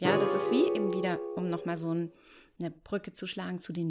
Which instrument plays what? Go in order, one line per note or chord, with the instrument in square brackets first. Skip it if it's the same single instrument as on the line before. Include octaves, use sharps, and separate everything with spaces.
[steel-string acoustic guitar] F4 G4 G#4 B4 C#5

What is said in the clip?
Ja, das ist wie eben wieder, um nochmal so eine Brücke zu schlagen zu den